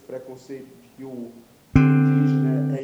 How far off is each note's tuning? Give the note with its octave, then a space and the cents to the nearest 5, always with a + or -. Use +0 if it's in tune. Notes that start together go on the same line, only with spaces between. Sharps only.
D3 +10 C4 +0